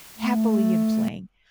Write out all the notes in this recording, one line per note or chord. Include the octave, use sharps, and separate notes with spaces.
A3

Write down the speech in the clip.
happily and playing.